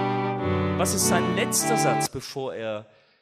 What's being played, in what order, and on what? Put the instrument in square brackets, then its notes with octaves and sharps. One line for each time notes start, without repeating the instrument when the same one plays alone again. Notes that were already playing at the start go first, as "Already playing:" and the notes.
Already playing: [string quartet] B2 G3 D4 G4
F#2 D3 F#3 B3 D4
B2 F#3 A3 D4 F#4
D3 A3 E4 G4